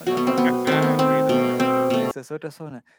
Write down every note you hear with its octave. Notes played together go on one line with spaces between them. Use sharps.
B2 F#3 A3 F#4
B3
C4
B3
D#3 A3 C4
B3
C4
B2 A3
C4
B2 A3